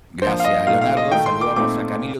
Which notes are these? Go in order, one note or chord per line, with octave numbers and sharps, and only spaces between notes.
F3 A#3 D4 C5
F5
D#5
A#2 A3 D#4 F5
F5
D#5
D#3 A3 D#4 G5
C6
D6
A#2 A3 C4 D#4 D6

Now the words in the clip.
Gracias, Leonardo. Saludamos a Camilo